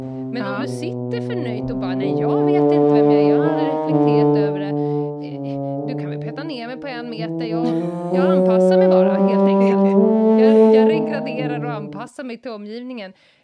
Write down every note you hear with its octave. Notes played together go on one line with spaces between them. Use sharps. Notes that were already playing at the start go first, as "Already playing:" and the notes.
Already playing: C3
B2
C3
D3
D#3
D3
D3
C#3
D3
D#3
E3
E3
F3
F#3
G3
A3
D#3
D3